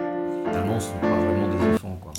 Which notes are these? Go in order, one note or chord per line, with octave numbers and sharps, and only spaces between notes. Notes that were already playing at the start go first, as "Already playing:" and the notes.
Already playing: F3 D4 F4
G2 F3 A3 F4
A2 F3 D4
A2 F3 A3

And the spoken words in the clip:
Finalement, ce sont pas vraiment des enfants, quoi.